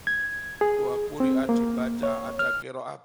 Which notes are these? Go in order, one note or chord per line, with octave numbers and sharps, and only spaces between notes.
G#6
G#4
C4
A#3
C#5
F6